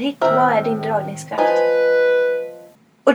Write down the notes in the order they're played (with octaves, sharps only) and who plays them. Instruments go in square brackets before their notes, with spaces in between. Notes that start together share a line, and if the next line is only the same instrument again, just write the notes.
[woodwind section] A2 C3 D#3 [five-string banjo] C4 A#4 E5
[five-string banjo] F3 D#4 G#5 [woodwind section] B4